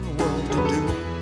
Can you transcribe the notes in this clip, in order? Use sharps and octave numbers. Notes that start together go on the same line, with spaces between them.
F#2 D3 F#3 G#4
F#2 D3 F#3 G#4
B4
A4